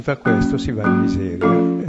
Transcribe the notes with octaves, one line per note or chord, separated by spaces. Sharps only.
F#3 A#3 C#4 F#4
F#3 A#3 C#4 F#4
F3 A3 C#4 F4 A4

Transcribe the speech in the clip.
fa questo si va in miseria e